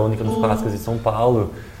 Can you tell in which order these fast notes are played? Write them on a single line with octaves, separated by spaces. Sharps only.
A3 A4 A#3